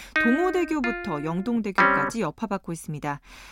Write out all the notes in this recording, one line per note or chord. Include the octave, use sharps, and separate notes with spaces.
D#4
F4
G3 C4 C#4